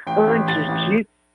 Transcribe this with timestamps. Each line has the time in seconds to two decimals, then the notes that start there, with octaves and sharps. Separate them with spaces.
0.07 A1 G5
0.27 A1
0.48 A1 A6
0.69 A1